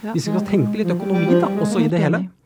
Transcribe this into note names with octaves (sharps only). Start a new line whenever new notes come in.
G#3
G3
G#3
F3
G3
G3
F3
G3
G#3
A#3